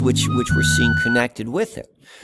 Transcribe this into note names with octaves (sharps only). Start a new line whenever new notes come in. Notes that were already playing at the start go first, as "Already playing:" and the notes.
Already playing: G#2 D#3 A#3 C#4
C#6
D#6
F2 D#3 A#3 F#6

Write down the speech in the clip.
which which we're seeing connected with it.